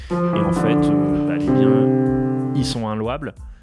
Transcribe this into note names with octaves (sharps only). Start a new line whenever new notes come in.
F3
E3
D3
C3